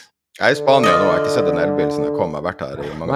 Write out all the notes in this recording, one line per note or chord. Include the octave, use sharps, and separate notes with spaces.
D3
F4 D5 D#5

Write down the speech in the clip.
Jeg er i Spania nå, jeg har ikke sett en elbil siden jeg kom. Jeg har vært her i mange år.